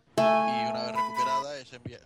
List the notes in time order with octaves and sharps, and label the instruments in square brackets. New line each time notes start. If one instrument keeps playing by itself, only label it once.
[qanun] A3 [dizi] G#5
[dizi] B5
B5